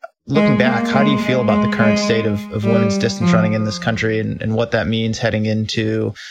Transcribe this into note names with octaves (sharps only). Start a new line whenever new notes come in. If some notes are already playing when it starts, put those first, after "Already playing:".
G#3
A#3
G#3
G#3
G#3
G#3
G3
F3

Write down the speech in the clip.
looking back, how do you feel about the current state of, of women's distance running in this country and, and what that means heading into